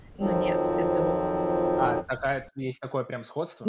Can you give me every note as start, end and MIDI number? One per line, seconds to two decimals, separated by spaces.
0.20 1.99 41
0.20 1.99 51
0.20 1.99 53
0.20 1.99 54
0.20 1.99 60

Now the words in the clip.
Но нет, это вот а, такая, есть такое прям сходство?